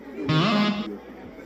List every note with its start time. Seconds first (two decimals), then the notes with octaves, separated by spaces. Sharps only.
0.29 D#3
0.47 A#3
0.52 G#3